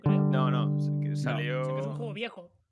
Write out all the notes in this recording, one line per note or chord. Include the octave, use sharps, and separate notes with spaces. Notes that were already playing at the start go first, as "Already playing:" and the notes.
D3 G3